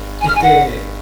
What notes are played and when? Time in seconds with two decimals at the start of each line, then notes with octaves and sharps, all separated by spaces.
0.20 G#5
0.27 F6
0.35 G#5
0.42 F#5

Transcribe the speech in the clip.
este,